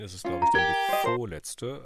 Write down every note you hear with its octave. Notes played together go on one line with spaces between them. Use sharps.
C#4 F4
A#5
G4 A#4 G5 G#6
C5 D#5
A#4 C5 A5